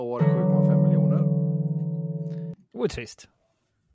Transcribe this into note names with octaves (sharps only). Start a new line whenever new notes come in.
D3 E3 F#3